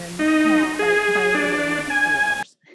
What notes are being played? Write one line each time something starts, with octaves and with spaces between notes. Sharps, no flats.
D#4
G#4
D4
G#5